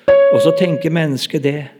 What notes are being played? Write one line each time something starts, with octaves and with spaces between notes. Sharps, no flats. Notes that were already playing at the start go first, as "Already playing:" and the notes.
C#5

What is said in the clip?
Og så tenker mennesket det